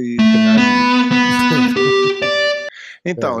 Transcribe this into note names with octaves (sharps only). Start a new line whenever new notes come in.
A3
B3
B3
G4
D5